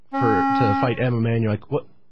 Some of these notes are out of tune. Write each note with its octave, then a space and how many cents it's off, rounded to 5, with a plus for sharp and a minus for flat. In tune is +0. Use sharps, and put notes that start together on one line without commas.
C#4 -25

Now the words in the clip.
for to fight MMA, and you're like, what?